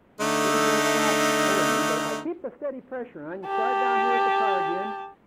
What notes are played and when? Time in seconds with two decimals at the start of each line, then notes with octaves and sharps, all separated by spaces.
0.21 D3 A3 D#4
3.47 G4 A5